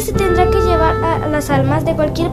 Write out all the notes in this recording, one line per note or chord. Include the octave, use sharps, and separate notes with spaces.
C2 G#2 F#3 A4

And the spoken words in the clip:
se tendrá que llevar a las almas de cualquier